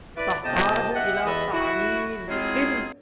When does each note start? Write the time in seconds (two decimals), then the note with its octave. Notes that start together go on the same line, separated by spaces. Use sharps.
0.17 E4 B4 D5
0.44 F2 C3 B3 D#5 G5 A5
0.94 G4 D#5 E5 F#5
1.26 E2 E3 A4 D#5 E5 B5
1.52 E4 F#4
2.28 F#3 G#3 C4 E4 F4 G#4